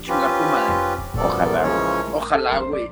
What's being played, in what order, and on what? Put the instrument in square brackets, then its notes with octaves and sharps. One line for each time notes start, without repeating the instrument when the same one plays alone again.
[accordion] C4 C#4 F4 G4 B4
F#2 F3 G3 B3 A4 D5
C#3 E3 F3 G#3 C#4 C#5